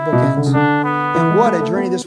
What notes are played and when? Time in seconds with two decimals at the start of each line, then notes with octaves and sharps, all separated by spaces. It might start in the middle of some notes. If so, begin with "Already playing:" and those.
Already playing: E4
0.13 B2
0.22 C#3
0.37 D3
0.46 C#3
0.53 D3 D4
0.84 B3
1.15 E3
1.29 G#3
1.44 A3
1.61 A3
1.75 B3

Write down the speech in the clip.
bookends. And what a journey this